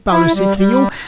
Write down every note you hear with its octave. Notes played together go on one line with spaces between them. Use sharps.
E4
G3
G3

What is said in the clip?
par le CFRIO.